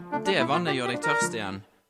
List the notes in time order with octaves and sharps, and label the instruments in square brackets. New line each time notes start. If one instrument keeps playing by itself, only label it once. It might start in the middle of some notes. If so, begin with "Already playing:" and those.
Already playing: [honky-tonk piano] F3
[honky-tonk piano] A3 [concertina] D4
[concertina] D4
[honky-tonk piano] A#2 [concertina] E4
[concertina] F4
[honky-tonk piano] F4 [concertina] G4
[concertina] G4
[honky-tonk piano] D4
[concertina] A#4
[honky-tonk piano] F3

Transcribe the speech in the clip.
det vannet gjør deg tørst igjen,